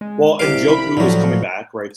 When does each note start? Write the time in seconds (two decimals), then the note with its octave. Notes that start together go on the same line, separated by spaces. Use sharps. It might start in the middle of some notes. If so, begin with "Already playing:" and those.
0.01 G#3
0.39 C2 G4 F5 D7
0.68 B5
0.97 A2 D3 F3 F#3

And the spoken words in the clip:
Well, and Njoku is coming back, right?